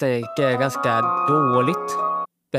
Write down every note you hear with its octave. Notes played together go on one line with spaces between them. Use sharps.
E5
D#5
B3
C#4
D#6
F3
D#6
C#4
C#5
G#4
D#5